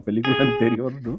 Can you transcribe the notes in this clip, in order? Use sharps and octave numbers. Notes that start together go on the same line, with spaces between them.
G#4